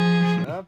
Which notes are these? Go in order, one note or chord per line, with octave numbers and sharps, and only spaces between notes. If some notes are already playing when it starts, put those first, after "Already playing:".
Already playing: F3 G#4